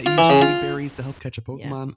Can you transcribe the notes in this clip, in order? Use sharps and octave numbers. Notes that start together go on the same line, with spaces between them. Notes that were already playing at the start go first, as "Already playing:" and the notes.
F4
E3
C#3
F4